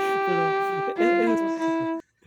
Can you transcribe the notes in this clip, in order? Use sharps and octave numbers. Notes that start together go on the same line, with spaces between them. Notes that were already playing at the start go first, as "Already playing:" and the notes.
Already playing: G4
F4
E4
E4